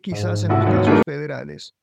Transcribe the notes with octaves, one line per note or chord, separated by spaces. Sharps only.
G#2
F1 E4 F#4
D#2 F#3 B3 D#4
A3 D4 D#4 G#4 A#4